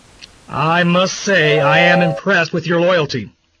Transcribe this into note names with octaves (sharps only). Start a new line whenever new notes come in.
E5
C#5
G5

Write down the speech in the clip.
I must say I am impressed with your loyalty.